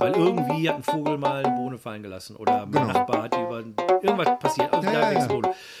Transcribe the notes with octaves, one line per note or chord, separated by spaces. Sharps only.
F#3
G#3
A#3
B3
D4
D4
D4
D#4
D4
B3
B3
D4
B3
D#3
F3
F3
F#3
A#3
B3
D#4
D4
D4
D#4
D4
B3
G#3
F#3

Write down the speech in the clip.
weil irgendwie hat ein Vogel mal eine Bohne fallen gelassen oder mein Genau. Nachbar hat die über irgendwas passiert, also Ja, da ja, wächst eine Bohne.